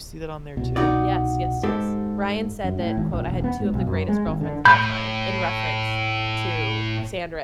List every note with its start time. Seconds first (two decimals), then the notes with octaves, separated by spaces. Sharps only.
0.57 C2 B2
0.76 D#4 F#4 D5
1.63 G#2 G4 A4
2.64 F#2
2.79 A2
2.97 G#1
3.13 A#1
3.28 E1
3.44 B3
3.60 G#2
3.74 B1
3.87 F#2
4.08 G#3
4.26 G#1
4.41 D3
4.65 A2 B5 G6